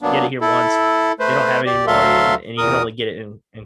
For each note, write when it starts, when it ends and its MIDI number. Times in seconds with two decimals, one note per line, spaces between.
0.02 0.26 54
0.02 0.26 58
0.02 0.26 59
0.02 0.26 62
0.41 1.12 64
0.41 1.12 69
1.20 1.61 57
1.20 1.61 71
1.20 1.61 72
1.66 1.85 67
1.66 1.85 74
1.87 2.34 38
1.87 2.34 54
1.87 2.34 69
1.87 2.34 76
1.87 2.34 77
1.87 2.34 84
2.58 2.83 40
2.58 2.83 46
2.58 2.83 70
2.58 2.83 87